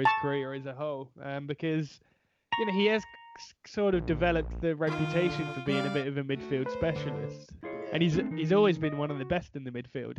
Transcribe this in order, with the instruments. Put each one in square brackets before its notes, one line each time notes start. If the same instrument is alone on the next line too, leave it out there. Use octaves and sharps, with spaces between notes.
[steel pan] A5 C#6
[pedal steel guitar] A#5 C#6
[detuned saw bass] A#1
[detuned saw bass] D#3 [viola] F4
[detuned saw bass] D3
[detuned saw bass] G3 [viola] D5 F5
[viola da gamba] A3 F#4
[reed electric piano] B4 [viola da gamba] C5
[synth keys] D3
[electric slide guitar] E4 F4 G#4 C#5 D#5
G#3 A3 C4 D4 A4 A#4
E3 D#4 A#4
D#5
F#4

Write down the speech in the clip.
his career as a whole. Um, because, you know, he has sort of developed the reputation for being a bit of a midfield specialist, yeah. and he's he's always been one of the best in the midfield.